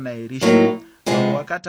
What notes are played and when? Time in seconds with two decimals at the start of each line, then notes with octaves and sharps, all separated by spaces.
0.41 A2 F#3 A#3 D#4
1.06 C3 F3 G#3 B3